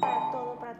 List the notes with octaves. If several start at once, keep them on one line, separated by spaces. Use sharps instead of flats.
A5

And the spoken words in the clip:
para todo, para